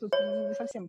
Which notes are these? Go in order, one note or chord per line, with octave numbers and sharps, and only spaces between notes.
C#5